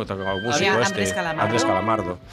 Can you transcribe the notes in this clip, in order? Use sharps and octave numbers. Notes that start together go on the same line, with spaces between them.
G6
D#5
E4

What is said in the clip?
O toca o músico Había este, Andrés Calamardo. Andrés Calamardo.